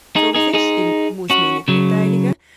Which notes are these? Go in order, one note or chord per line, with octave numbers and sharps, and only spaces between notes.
D#4 G#4
D#4 G#4
D#4 G#4
C#4 F#4
C#3 F#3